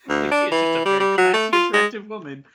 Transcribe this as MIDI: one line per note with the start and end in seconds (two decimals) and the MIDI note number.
0.09 0.28 38
0.31 0.46 62
0.52 0.83 52
0.85 0.98 55
1.00 1.15 55
1.18 1.31 54
1.34 1.47 57
1.53 1.68 65
1.73 1.86 56